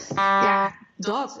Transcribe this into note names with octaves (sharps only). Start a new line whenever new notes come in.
G3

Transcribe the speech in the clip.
ja, dat.